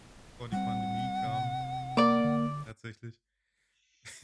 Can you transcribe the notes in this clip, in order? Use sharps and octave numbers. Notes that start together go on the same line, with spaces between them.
G3 C4 F#5
C3
A#3 D5 D6
D3